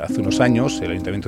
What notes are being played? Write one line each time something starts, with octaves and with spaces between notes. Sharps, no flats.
C4 D#4
C4 D#4